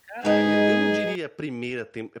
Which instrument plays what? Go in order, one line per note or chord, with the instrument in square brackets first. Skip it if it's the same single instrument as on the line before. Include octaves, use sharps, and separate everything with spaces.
[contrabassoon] G#2 [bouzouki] B3 D#4 [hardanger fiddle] G#4